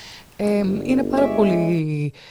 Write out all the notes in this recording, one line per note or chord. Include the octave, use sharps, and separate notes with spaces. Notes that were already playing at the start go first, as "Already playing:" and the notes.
G1
G#3 C#5 D5 E5